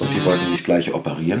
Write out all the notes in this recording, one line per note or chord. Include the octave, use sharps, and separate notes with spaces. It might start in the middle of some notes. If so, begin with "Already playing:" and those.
C#3
D3
F3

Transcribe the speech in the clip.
und die wollten mich gleich operieren.